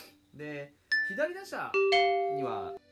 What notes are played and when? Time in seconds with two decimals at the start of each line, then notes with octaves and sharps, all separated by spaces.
0.92 A6
1.74 G4
1.92 F5 C#7 G7